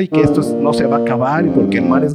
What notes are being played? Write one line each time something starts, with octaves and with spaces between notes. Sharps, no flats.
D#3
D3
G2
A#2
G2
F2
G2
G2
F2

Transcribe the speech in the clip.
Y que esto no se va a acabar y porque el mar es